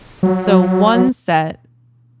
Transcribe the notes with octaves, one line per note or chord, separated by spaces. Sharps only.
F#3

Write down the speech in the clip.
so one set